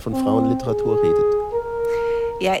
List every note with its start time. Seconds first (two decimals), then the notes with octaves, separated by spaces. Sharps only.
0.13 C4
0.68 G#4
1.54 A#4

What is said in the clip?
von Frauenliteratur redet? Ja,